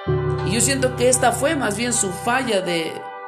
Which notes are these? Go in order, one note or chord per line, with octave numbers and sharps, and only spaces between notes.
E2 A#2 D3 F#4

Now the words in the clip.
Y yo siento que esta fue más bien su falla de,